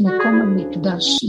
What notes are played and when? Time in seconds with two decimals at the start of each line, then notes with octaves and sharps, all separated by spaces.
0.07 D3 F#4
0.19 G#4
0.31 D2 E4
0.43 D4
0.54 C#3
0.79 E2
1.03 C#4